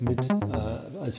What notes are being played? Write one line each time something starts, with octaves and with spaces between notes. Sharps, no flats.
F#2
C3
G#3
G#2
E2